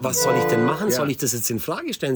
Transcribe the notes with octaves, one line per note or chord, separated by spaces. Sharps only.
D3 F3 B4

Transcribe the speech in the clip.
Was soll ich denn machen? Ja. Soll ich das jetzt in Frage stellen?